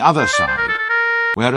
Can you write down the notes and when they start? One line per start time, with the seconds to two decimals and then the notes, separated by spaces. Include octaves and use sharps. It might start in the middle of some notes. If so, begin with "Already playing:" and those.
0.19 C5
0.33 D5
0.48 C5
0.58 A#4
0.69 A4
0.79 A4
0.90 A#4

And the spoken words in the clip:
other side, where